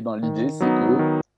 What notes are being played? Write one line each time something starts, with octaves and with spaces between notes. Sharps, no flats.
D#3
F#3 B3 D#4
D#3